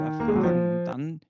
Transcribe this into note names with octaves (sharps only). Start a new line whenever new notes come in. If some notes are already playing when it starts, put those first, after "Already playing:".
Already playing: D#3
A#3
G#3
F#3
F3